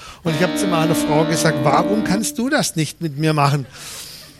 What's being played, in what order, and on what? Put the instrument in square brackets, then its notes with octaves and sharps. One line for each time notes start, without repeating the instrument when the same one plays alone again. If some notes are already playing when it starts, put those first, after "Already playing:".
[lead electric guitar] A#3 D#4 [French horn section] D4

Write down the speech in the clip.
Und ich habe zu meiner Frau gesagt, warum kannst du das nicht mit mir machen?